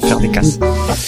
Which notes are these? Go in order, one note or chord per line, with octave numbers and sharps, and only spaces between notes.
A#3 C#4 G4 G#5
A#2 G#3
D#2 F#4 D5 B5 D6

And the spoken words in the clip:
faire des casses.